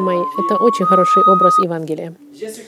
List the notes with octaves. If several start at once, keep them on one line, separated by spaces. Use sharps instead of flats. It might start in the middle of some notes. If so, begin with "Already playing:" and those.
Already playing: C6
C#6
D#6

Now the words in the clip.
мои, это очень хороший образ Евангелия.